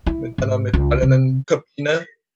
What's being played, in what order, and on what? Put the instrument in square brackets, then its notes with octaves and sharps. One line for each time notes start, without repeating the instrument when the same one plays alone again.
[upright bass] E4
G#2
C#2
C3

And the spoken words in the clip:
mit einer metallenen Kabine,